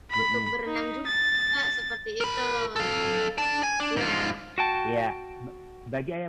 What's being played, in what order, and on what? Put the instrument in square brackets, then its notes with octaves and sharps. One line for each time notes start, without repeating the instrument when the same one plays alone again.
[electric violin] B5
D#4
A6
[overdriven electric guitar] A#4 B5
A4 F5
D5 A5
G#5
D4
G#2 F4
[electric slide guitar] F#4 G5 A5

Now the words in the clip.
untuk Mm-mm. berenang juga seperti itu. Iya, Ya, b- bagi ayah